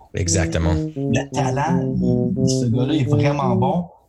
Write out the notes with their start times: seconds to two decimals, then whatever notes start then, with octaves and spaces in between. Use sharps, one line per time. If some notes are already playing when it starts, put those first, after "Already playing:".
0.26 E3
0.61 D#3
0.96 C#3
1.32 C3
1.67 C3
2.01 B2
2.36 C3
2.72 C#3
3.07 D3
3.42 F#3